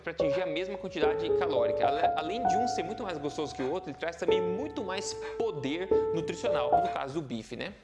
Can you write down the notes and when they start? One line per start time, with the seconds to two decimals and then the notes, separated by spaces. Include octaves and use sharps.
0.20 C#5
1.02 A4
1.28 G#4
1.56 D5
1.83 F5
2.03 F5
2.45 F#5
4.28 A4
5.91 A4
6.46 D5
6.72 F5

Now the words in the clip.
para atingir a mesma quantidade calórica. Além de um ser muito mais gostoso que o outro, ele traz também muito mais poder nutricional, no caso do bife, né?